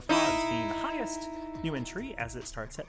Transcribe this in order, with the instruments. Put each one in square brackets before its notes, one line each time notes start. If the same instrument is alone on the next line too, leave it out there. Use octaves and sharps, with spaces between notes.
[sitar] D#4 E4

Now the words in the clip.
Frauds being the highest new entry as it starts at